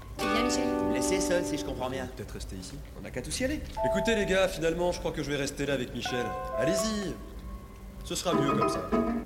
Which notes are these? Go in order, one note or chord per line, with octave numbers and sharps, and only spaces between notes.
B3 D4 F#4 G4
E5 A5
C5 F#5
E5
C#6
C#3 E3 A3 E4 G4 G#4
C#2 D3 D#4 C#6 D#6
D#3 E4 G4 A4 C6 D#6
C#5 D5
A#1 A2 E4 F#4 G#4 C#5
A#3 D4